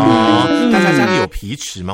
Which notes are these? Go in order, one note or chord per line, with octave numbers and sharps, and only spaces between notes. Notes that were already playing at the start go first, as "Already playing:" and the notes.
E3 E4
D#4
D4
F3
F#3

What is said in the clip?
哦，大家家里有皮尺吗？